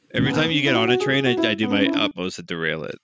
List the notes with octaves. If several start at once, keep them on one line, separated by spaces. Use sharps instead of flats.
C#4
B3
C#4
E4
F#4
F#4
G#4
G#4
F#4
E4
B3
D4
C#4
E4
D4